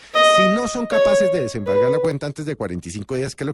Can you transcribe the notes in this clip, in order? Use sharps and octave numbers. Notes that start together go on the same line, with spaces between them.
D#5
C#5
B4